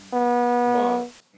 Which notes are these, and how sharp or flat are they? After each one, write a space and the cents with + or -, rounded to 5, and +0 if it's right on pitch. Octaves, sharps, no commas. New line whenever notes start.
B3 -30